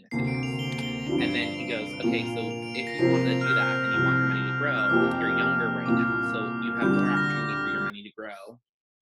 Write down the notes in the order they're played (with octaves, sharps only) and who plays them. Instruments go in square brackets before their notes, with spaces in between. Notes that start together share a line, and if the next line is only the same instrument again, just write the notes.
[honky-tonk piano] D2 C3 A#3 [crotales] C7
[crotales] D7
F7
G7
G7
[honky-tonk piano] G2 F3 D4 [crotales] F7
[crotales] D7
C7
F7
G7
F7
C7
D7
[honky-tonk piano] A#2 A#3 F4 [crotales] F7
[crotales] F7
F7
D7
C7
A#6
[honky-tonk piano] C3 F3 C4 F4 A#4 [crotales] C7
[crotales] F7
F6
G6
[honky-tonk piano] C2 C3 F3
[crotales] F6
[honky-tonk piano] F1 F2 F3 A#3 G4 [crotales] D6
[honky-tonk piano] C2 A#2 A#3 F4 [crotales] D6
[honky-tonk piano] D2 D3 G3 D4 F4 [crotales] G6
[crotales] D6
F6
A#6